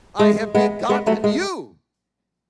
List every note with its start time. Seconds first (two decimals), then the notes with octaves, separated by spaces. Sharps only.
0.19 G#3
0.55 G#3 B3
0.89 G#3 B3
1.07 F#3 A3
1.24 G#3